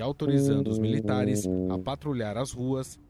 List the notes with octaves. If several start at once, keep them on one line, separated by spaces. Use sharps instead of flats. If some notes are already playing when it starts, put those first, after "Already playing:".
C#3
A2
G#2
F#2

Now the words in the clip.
autorizando os militares a patrulhar as ruas